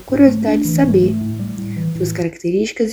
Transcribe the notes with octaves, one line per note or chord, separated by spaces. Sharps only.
G#2
A3
D4
E3
G#2
A3
A2
G3
A2
E3
A2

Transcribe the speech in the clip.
curiosidade de saber, suas características